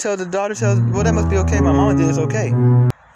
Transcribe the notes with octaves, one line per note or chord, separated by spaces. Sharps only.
A#2
E2
C#3
A#2
B2